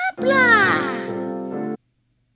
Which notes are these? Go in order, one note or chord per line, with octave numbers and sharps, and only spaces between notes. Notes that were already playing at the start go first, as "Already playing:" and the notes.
G2 D3 A3 C4 F4
C3 G3 C4 F4 A4
C3 G3 C4 F4 A4
D3 A3 D4 F4 A4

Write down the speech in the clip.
布拉！”